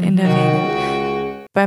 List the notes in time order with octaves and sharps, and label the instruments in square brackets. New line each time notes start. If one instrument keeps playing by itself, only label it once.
[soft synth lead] C3 [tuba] D#3 [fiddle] F#4 G5
[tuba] C#2 [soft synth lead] G#4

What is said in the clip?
in der mhm. Regel. Bei